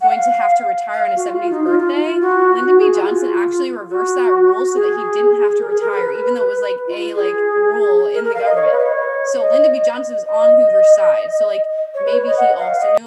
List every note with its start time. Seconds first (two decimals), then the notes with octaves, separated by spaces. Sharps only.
0.01 F#5
0.09 F5
0.93 F5
1.04 F5
1.15 F#4
1.26 F4
1.36 F4
1.50 D#4
1.65 F4
1.79 F4
2.00 F4
2.20 F#4
2.62 F#4
2.78 G#4
2.92 F4
3.05 F4
3.90 F#4
4.74 G#4
5.59 A#4
5.70 G#4
5.80 A#4
5.91 B4
6.87 F4
7.14 G#4
8.14 A#4
8.24 A#4
8.34 F5
8.46 D#5
8.55 C#5
8.71 B4
8.79 D#5
8.84 C#5
9.41 D#5
10.25 D#5
11.94 C#5
12.05 B4
12.15 C#5
12.26 D#5
12.37 F#5
12.58 F5
12.80 D#5